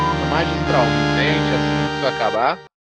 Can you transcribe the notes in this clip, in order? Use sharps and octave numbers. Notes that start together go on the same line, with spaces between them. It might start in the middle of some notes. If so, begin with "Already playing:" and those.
Already playing: D#2 D3 F3 G4 A#4
D2 D3 G#3 F4 G#4
G4 A#4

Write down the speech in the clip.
magistralmente assim que isso acabar.